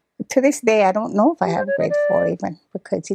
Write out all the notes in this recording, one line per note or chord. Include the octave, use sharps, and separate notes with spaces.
G4
C5
C#5
D#5
D5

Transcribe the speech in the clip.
To this day, I don't know if I have a grade four even because he